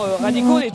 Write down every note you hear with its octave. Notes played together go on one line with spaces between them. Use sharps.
B3
B3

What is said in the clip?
radicaux. On est